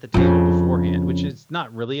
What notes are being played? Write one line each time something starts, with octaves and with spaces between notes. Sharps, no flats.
F2 C#3